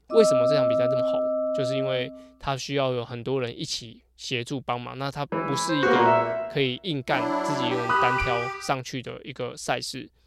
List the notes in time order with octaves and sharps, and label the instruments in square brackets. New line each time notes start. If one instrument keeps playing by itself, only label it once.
[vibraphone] C4 D#5 D6 E6
[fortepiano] E3 [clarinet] E4
[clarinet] C5
[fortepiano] A#3 B3 F#4
A#2
[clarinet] E5
[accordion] F#3 D4 E4
G4
[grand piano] B5 D#6 F#6
D7